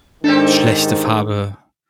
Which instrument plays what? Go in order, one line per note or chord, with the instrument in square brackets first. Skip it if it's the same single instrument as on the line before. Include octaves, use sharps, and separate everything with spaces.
[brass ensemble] G#2 D#3 [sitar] C4 G4 A4 [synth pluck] D4